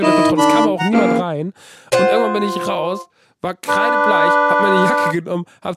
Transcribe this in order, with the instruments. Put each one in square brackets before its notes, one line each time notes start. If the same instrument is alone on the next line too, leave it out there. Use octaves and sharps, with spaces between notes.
[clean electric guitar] D#3 [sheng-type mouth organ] E4 D#5
[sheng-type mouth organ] D4 B5
F#5 A#5
[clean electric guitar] C#3 E3 A#3 [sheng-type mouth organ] F5
[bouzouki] F4 C5 F#5
[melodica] D4 B4